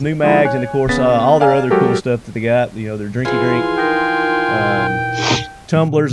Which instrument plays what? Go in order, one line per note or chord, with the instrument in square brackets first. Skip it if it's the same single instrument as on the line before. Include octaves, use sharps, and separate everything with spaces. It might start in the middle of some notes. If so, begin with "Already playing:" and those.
[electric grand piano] F3 G#3 D#4 E4
C#5 G#5 F#6
C#3 B3 A6 B6
D5 F5 G#5 A#5 F6
F#3 G#3 F#4 G4 A4 A#4
[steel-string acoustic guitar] E3 F3 [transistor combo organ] F4 G#5 C6 [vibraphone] G#4
[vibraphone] D#4 A#4 [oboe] G5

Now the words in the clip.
new mags, and of course, uh, all their other cool stuff that they got. You know, their drinky drink um, tumblers.